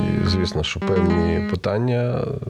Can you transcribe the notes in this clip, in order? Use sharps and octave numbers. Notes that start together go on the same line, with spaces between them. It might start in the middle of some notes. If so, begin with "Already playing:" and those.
Already playing: G#3
G3
G3
G#3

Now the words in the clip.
звісно, що певні питання: